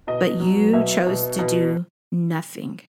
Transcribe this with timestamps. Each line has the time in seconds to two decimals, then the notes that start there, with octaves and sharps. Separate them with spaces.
0.07 B2 D#5
0.40 F#3
0.73 B2 E5
1.06 B2
1.39 B2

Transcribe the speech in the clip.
But you chose to do nothing.